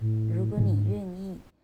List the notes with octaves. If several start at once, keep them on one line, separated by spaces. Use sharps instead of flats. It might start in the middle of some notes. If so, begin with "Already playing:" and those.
Already playing: A2
G#2